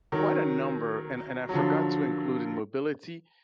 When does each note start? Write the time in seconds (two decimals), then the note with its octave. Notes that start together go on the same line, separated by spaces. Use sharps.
0.12 D#3 F#3
1.49 F#3
1.54 D3 F3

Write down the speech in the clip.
quite a number, and, and I forgot to include in mobility,